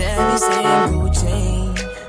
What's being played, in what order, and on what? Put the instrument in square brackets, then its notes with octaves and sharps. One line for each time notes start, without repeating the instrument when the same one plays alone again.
[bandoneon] D2 F#4 A4
F#4 A4
D3 G#3 F#4 A4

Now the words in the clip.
every single chain,